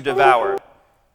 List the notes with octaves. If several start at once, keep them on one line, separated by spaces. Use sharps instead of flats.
F#4
G4
F#4
B2 G4